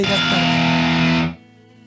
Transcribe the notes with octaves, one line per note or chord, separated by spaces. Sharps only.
E2 F5